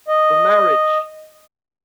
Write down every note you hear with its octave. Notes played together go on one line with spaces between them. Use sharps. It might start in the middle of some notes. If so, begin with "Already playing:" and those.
D#5